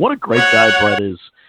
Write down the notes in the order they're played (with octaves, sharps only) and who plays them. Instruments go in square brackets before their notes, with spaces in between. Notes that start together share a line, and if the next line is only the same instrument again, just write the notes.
[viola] C#5 F#5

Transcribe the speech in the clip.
What a great guy Brett is,